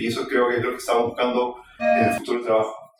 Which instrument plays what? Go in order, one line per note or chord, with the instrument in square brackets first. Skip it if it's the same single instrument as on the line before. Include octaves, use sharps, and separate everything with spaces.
[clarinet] A#3 [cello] D#5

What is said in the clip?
Y eso creo que es lo que estamos buscando en el futuro del trabajo.